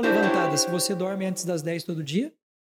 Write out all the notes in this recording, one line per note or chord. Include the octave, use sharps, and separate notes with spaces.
D4 E4 F#4 G4 C5
E4 F#4 G4 C5 C#5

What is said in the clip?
levantada se você dorme antes das 10 todo dia,